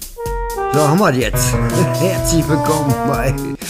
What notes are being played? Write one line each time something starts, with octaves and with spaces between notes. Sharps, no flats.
A#4
G4
B2
A#2
B2 E4
D4
A#3
C#3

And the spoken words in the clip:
So, haben wir jetzt. Herzlich willkommen bei